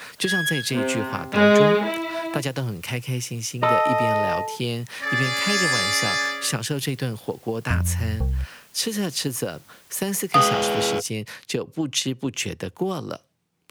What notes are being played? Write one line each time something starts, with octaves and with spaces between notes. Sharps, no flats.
G#6
C3
G#3
E4
A4 D#5
C#4 G#4 D5
F2
C2
G#4 B4 F5 D#6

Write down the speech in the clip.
就像在这一句话当中，大家都很开开心心的，一边聊天，一边开着玩笑，享受这顿火锅大餐。吃着吃着，三四个小时的时间就不知不觉的过了。